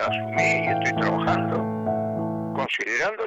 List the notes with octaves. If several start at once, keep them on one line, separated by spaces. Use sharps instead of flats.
A2 E5 F#5
E3 A3 E5 F#5
A2 F5 G5
E3 A3
A2 F5 G5
E3 A3
A2 E5 F#5
E3 A3